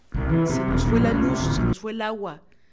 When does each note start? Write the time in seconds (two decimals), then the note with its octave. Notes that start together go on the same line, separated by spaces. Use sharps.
0.14 C2
0.29 E3
0.49 C3
0.68 E1
0.86 A#1
0.99 G2
1.11 C#2
1.24 C3
1.40 D1
1.54 A#1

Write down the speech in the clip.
se nos fue la luz, se nos fue el agua.